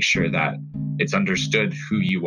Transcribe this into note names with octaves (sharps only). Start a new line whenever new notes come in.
D3 G#3 C4
D3 G#3 C4
D3 G#3 C4
D3 G#3